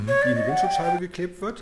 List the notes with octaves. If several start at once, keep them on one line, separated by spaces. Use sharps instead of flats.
C#5
D5
D#5
F#5
G5
G5